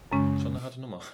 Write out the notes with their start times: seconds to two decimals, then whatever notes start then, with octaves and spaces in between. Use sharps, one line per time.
0.12 F#2 C#3 G#3 C#4